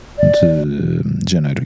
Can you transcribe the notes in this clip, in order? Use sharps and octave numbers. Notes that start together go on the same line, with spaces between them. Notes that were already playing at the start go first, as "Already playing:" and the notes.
D5